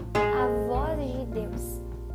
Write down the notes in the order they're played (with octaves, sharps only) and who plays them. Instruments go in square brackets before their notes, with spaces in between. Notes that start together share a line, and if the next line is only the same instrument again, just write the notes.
[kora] G#3 G#4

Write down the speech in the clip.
a voz de Deus.